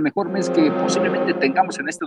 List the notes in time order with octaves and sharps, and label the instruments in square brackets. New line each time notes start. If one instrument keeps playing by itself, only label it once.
[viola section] D#3 F3 F#3 G#3 C4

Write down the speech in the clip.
mejor mes que posiblemente tengamos en este